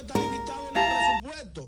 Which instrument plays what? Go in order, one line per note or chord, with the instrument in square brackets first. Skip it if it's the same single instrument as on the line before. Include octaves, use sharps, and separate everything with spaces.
[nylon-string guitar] A#4
[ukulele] E4 G4 F5 [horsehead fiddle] A5 [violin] A#5